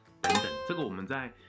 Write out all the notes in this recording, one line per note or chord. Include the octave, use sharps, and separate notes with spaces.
G5
G#4
C5